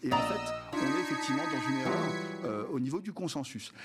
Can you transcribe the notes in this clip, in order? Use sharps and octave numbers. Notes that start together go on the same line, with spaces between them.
A#1 B3 D5 D#5 A#5 E6
D4 D#4 F4 A5 G#6 B6 C#7
E3 F#3 G3 F4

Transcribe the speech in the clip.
Et en fait, on est effectivement dans une erreur euh, au niveau du consensus.